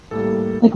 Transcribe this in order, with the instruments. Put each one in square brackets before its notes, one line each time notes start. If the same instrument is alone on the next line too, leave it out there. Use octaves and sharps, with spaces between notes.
[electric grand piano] A2 G3 A#3 A4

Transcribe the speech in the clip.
Like